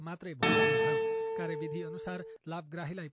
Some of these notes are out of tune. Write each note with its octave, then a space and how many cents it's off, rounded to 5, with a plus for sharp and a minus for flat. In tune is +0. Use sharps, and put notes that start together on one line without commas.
A4 +30 G#5 +10